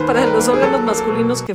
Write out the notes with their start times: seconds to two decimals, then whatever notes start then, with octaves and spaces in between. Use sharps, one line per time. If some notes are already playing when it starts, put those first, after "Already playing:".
Already playing: D#2 D#3 G3 A#3 B4 C5
0.14 G3 A#4
0.26 B4
0.39 A#3
0.53 G#4
0.62 F#3 A4
0.87 A#3
0.98 A4
1.10 B2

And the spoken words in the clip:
para los órganos masculinos que